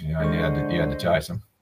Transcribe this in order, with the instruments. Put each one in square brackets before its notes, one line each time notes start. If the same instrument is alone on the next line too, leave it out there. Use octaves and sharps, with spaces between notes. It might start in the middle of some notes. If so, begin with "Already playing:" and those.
[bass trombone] D3 [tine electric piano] G#3 C#6 [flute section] C5 D#5